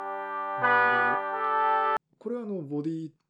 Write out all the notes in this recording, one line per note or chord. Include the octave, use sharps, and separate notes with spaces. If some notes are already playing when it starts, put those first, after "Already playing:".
Already playing: G3 D4 G4
B3 B4
A4